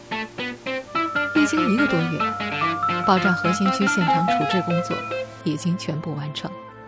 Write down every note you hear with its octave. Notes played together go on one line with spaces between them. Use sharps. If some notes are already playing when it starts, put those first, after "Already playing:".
A3
B3
C4
E4 E6
D4 F6
G#3 F6
F3 E6
G#3 F6
C4
B3
A3 E6
G#3
D3
E3 D6
E6
F3
E6
F3
F6
G#3 E6
C4 E6
C4
D4 F6
D4
C4 G#5
B3 F5
G#4
A4
C5
B4
C5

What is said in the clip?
历经一个多月，爆炸核心区现场处置工作已经全部完成。